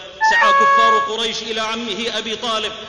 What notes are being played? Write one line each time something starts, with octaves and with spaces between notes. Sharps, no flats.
A5
A#5
C#5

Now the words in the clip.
سعى كفار قريش إلى عمه أبي طالب